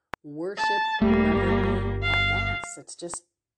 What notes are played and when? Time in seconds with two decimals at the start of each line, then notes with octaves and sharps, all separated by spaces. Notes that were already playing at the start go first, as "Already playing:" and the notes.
0.58 A5
1.02 E1 C#2 G3 A3 A#3
1.35 G1
2.02 F5